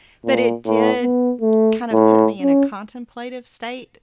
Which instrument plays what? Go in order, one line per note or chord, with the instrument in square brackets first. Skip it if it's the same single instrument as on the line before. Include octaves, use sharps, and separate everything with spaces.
[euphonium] A#2
A2
B3
A3
A2
C#4